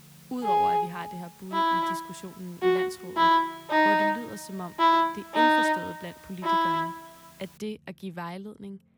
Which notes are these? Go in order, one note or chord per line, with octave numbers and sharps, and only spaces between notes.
G#4
E4
F#4
E4
D#4
E4
D#4
E4